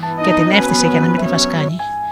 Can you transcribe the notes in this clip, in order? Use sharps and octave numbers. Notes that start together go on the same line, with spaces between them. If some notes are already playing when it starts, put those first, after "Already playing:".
Already playing: E3 B3
D#4 D#5
F#3 A#3 B3 C#4 B4
F#3 B3 C#4 C#5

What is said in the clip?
και την έφτιασε για να μην τη φασκάνει.